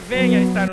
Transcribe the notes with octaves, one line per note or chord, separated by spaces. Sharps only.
F#3 B3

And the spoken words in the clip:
venha estar no